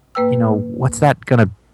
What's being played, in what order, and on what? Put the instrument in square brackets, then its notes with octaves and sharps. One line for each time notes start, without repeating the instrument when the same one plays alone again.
[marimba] G#2 A#3 B4 G5 E6